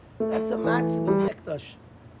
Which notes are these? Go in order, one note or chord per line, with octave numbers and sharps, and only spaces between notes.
A3
E3
G3